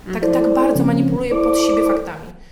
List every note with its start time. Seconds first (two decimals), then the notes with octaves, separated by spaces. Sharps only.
0.23 E4 A4 C5 D5
0.76 C#3 F3 C4 C#4
1.31 E4 A4 C5 D5 D6